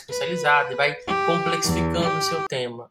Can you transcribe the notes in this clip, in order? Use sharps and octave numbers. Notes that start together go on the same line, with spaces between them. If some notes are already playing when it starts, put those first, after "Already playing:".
B4
G4
E2
G4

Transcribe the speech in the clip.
especializada e vai complexificando o seu tema,